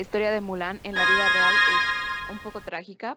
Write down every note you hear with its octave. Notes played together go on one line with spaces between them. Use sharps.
C6 D#6 F6 G#6 A#6